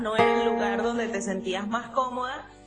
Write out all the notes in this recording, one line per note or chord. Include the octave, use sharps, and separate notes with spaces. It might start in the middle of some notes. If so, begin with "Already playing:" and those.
A#3 G#4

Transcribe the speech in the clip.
no era el lugar donde te sentías más cómoda